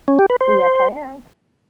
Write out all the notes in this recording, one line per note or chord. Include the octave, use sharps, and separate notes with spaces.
C#4
G4
B4
C5